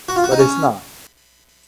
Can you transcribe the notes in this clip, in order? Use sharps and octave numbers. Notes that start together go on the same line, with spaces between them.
F#4
F4
F#4
D#4
C#4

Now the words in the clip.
but it's not.